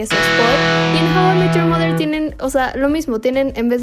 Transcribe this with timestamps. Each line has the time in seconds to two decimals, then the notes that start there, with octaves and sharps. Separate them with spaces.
0.12 E3 F#4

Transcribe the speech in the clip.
es su spot. Y en How I Met Your Mother tienen, o sea, lo mismo, tienen en vez